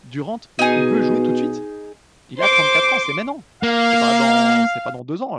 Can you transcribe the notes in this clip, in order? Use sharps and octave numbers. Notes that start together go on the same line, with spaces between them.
B2 D#4 G#4
C5 C6 D6
A#3 F5